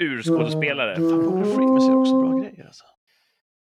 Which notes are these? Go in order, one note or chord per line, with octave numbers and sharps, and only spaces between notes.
E3
D#3
D#3
E3
F#3
G#3
C4